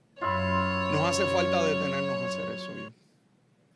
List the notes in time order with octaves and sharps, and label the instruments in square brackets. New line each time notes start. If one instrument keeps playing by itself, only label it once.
[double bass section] F#2 [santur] F4 E5 B5 [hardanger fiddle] C#5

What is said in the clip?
Nos hace falta detenernos a hacer eso yo.